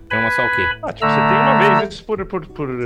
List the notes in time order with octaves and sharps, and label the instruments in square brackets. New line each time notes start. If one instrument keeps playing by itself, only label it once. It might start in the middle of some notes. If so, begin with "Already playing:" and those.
[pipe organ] B4 G#5 B5
D3 A3 A#5 E6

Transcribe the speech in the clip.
É uma só o quê? Ah, tipo, você tem uma vez isso por, por, por,